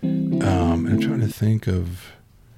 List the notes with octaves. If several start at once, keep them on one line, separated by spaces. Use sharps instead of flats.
E3 G3 C4
D3 F#3 C4 E4
E3 B3 E4
D3 A3 C4 E4